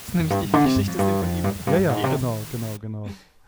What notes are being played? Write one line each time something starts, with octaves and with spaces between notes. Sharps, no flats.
B2
F2
G2
G2
D3
C3
G2
F2
G2
F2
G2
F2
G2
G2
G#2
C3
D#3